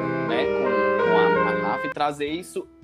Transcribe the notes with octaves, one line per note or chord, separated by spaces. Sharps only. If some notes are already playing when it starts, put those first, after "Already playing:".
Already playing: C3 E3 G#3 C5
G#2 G3 A#4
C5
G2 F3 G#3 A#4
C5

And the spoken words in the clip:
né, com, com a, a Rafa e trazer isso